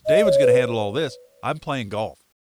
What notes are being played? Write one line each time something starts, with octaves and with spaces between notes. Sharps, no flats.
D#5
C#5
B4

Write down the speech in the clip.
David's going to handle all this. I'm playing golf.